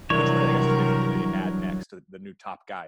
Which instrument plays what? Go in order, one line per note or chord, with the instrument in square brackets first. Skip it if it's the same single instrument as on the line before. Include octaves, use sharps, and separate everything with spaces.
[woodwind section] C3 D#3 [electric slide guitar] E3 G3 D4 [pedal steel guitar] F#3 C#5 [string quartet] A#4